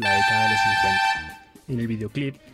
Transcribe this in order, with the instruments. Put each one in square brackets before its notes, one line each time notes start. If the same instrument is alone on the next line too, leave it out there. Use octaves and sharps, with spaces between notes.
[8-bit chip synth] G5 A5